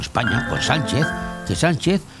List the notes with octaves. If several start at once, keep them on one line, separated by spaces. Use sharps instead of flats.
F6
A#2 G6
A6
C4
A6
A3
A3
F3 G6